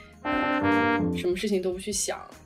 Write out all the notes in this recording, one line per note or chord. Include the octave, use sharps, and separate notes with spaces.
C4 D4
D4
G2 A#3
G2
F2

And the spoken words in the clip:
呃，什么事情都不去想，